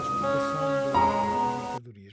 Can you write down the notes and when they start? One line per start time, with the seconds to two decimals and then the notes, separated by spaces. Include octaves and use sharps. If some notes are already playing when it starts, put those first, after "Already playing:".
Already playing: D#6
0.22 C#4
0.58 C#4
0.94 G#3 A#5
1.32 B3